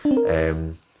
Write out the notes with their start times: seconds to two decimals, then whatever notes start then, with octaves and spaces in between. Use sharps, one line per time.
0.05 D4
0.11 C4
0.17 A#4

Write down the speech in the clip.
Um,